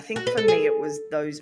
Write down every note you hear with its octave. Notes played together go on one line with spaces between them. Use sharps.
F#4
B4
A4
G#4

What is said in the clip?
think for me it was those